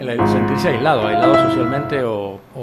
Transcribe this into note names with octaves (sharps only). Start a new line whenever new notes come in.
G#1 G#2 F3
F4 F5
F4 F5
E4 E5
E4 E5